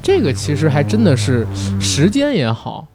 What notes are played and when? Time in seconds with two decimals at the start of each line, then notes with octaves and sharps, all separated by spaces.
0.10 F#2
0.23 G#2
0.26 G2
0.43 G2
0.60 G#2
1.25 G2
1.91 F#2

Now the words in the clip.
这个其实还真的是时间也好，